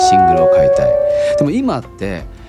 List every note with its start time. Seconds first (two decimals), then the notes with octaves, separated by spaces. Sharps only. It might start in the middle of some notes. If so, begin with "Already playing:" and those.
Already playing: F#4
0.33 C#5
0.75 D5